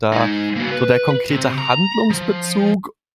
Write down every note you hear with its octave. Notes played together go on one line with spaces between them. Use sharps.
G#3 D#4
A#3 F#4
B4
C3
A#5
F3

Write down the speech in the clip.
da so der konkrete Handlungsbezug